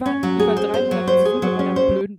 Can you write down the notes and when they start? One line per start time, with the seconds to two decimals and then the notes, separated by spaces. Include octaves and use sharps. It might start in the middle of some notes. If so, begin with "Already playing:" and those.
0.06 C#4
0.23 F#3
0.39 G#4
0.57 C5
0.74 C5
0.91 F#3
1.07 C5
1.25 G#4
1.42 F#3
1.59 C#4
1.76 C5